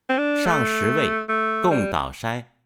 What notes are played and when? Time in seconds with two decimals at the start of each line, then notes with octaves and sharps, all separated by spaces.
0.09 C4
0.18 D4
0.46 A3
1.29 A3
1.71 G3